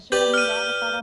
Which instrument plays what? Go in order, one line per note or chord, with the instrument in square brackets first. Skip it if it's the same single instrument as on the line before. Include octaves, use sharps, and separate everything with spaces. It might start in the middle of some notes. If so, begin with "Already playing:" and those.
[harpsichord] G4 B4 D5 [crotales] G6
[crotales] F6 D#7